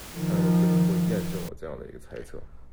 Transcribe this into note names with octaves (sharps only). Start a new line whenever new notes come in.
D#3 F3